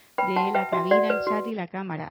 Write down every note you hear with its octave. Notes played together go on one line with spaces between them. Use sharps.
B4 G5 B5
F#4 F#5 A5
B4 E5 G5
F#4 E5
F#4 D5 F#5
B4
F#4